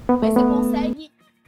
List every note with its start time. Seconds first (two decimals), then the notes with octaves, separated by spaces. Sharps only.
0.09 B3
0.22 A3
0.36 B3